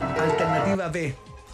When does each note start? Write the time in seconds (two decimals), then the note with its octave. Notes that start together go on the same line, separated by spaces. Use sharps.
0.01 G1 F2 D3 E5
0.16 A#4
0.30 A4
0.40 E5
0.49 F5
0.58 A2 D5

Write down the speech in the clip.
Alternativa B.